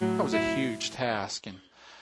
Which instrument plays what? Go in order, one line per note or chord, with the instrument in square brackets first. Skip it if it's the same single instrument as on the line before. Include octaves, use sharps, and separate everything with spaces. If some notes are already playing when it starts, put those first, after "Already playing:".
Already playing: [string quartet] A2 F#3
E4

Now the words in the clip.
that was a huge task, and